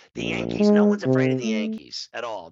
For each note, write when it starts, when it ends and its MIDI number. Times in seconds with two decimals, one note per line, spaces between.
0.17 0.56 34
0.59 0.91 56
1.05 1.35 48
1.43 1.76 57